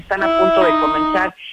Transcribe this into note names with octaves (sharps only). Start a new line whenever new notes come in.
E4
D#4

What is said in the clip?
están a punto de comenzar